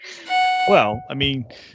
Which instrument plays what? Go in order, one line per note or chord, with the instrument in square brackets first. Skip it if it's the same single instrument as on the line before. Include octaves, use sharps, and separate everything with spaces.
[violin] F#5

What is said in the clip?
Well, I mean,